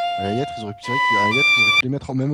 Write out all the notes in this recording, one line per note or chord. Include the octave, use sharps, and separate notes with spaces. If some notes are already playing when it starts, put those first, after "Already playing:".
Already playing: F5
B5
D6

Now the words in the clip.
à Yêtre, ils auraient pu, c'est vrai qu'à Yêtre, ils auraient pu les mettre même